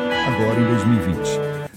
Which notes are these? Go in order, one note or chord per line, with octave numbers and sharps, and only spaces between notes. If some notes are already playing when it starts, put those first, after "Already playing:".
Already playing: E3 B3 D4
G#5 B5
E3 B3 D4
D3 G#3 D4